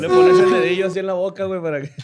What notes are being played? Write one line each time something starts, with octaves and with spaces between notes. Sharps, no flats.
F#4